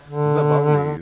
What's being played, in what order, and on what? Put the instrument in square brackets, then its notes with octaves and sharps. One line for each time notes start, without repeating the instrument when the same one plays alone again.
[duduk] D3